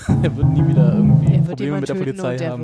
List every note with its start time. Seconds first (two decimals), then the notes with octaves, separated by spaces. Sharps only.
0.09 A2 C#3
0.43 C3 D#3
0.58 C#3 E3
0.76 D#3 F#3
0.92 E3 G#3
1.05 C#3
1.09 C3 D#3
1.25 C#3 E3